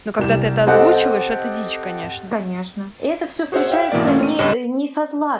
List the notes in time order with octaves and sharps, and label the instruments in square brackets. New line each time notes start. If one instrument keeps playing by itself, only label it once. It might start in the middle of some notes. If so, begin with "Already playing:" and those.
[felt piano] C2 G4 E7
C4 G4 A4 D#5 F#5
[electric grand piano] F#4 G#4 C5 C#5 E5 F#5
E5 F5 G5
G#1 B2 E3 A#3 D5
A3 C4 C#4 F4
D#7
C#2 G2 G4 D#5 E7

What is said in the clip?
Но когда ты это озвучиваешь, это дичь, конечно. Конечно. И это все встречается не, не со зла.